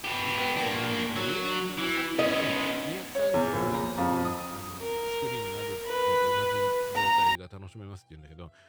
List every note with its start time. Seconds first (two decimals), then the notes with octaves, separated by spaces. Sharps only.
0.04 B3 G4
0.56 A#3 D4
1.16 F#3
1.78 E3
2.19 B3 C#4 D#5
3.15 C#5
3.34 E2
3.53 A#1
3.74 A#5
3.98 F2
4.25 D#6
4.83 A#4
5.88 B4
6.96 A#5